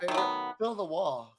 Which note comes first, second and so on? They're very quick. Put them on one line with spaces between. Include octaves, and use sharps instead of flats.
D#3 A3 F#3 B3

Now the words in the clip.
favorite. Fill the wall.